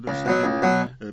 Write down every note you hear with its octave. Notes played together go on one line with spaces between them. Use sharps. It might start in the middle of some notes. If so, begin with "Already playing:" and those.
C#2
B2 F#3
C#2
B2 F#3